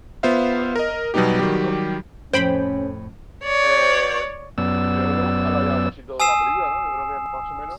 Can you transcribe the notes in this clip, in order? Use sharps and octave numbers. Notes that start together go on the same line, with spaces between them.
B3 F4 C5 E5 F5
A#4 D#5
B2 F#3 G3 B3 D#4 G4
D#3 F#3 G3 G4
F2 A2 C#4 C5 G5 B5
C#5 D5
F#2 B3 D5 E6
G#5 D#6 E6 C7 E7